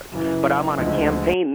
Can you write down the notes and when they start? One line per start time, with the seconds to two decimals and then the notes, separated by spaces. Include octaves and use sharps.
0.12 F#2 C#3 E3
0.79 D2 D3 F3 G#3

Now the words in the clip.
it. But I'm on a campaign